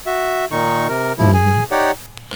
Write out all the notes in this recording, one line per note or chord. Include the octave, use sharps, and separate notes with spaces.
F#4 E5
A#2 D#3 D#4 C#6
C3 A#4
D#2 F3 E4
G#4 G#5
D#4 G4 C#5 D5 F#5